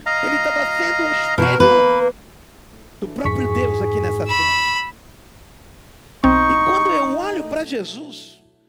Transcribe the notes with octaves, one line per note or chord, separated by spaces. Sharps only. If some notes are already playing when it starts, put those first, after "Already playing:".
D#5 F5 A#5
B2 F#4 A#4
A#3 B4
F2 G#2 G#4 C#6 B6
B5 E6
B1 C4 D#4 C#6